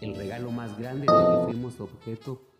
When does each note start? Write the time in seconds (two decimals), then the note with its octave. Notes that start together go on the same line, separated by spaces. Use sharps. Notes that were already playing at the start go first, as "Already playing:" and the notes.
Already playing: D#3 G3 A#3 D4
1.08 E2 C3 F3 A3 D#5